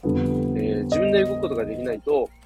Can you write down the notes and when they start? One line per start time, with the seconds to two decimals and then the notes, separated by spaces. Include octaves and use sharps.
0.03 F2 D3 G3 B3
0.92 D#5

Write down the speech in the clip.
えー、自分で動くことができないと、